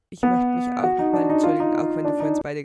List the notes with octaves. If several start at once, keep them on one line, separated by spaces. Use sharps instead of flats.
B3
F#4
D#4
D4
D#4
F4
D#4
D4
D#4